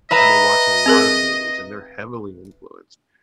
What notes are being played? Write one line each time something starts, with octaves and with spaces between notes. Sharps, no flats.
B4 D#5 E5 A#5
C4 G#4 A#4